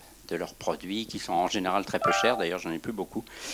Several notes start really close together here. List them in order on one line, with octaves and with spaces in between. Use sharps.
E5 D5 F5 G5